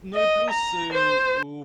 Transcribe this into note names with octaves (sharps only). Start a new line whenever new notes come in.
D#5
A#5
C5